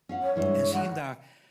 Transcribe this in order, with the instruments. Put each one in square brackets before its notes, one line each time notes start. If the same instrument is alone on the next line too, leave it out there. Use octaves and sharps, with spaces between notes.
[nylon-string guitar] C#4 F5 F#5
[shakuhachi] C#5
[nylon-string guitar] G2 E3 G#3
[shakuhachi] F#5